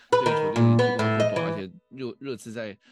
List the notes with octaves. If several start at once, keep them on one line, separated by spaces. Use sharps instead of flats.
B4
D#3
A#2
B3
A2
D#5
E3